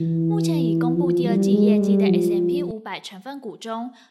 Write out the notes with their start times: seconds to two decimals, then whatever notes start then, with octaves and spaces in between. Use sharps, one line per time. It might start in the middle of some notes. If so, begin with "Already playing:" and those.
Already playing: E3
0.96 F3
1.24 G3
1.52 G#3
1.81 G3
2.09 F3